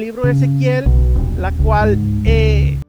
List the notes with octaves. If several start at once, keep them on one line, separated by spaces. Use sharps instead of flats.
C#3
B1
D#1
C#2
G#2
C#2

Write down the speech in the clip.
libro de Ezequiel, la cual eh,